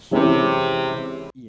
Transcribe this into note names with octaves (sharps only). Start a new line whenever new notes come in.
C3 E3 G#3 C#4 E4